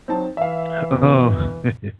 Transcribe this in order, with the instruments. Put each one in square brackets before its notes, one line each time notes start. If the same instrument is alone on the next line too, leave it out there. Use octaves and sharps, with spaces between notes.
[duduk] F#3 [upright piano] C4 D#4 A5
[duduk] E3 [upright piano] E5 F5
[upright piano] G1 B2